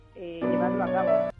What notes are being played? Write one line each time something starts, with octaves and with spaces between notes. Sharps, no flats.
B2 F#3 B3 D4 D5
C#5
D5
E5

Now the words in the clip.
eh, llevarlo a cabo.